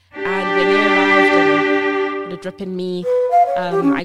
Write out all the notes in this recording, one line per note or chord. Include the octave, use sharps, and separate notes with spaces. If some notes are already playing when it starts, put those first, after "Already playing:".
D4 G4
B4
F5
C#5
G4
C#4